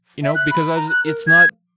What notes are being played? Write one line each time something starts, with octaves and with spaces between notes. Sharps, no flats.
E5
F#6
B5
A#5
F#6
A#4
G#6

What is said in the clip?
You know because I was. It's not.